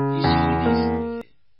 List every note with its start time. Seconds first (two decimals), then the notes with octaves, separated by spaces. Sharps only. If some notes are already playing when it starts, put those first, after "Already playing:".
Already playing: C#3
0.24 E2
0.66 A#3